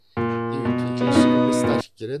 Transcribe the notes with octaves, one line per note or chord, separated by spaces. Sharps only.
A#2
B2
B3
C#4
B2 B3 D#4
A#2